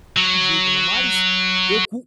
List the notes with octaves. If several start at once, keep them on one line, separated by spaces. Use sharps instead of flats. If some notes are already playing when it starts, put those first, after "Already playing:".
F#3